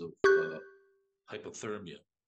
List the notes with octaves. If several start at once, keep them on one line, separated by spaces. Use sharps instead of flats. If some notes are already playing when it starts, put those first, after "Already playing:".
G4 C#6 F#6 G6